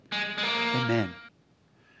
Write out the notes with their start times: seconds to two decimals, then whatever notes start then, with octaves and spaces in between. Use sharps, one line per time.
0.12 G#3
0.38 G#3
0.43 A#3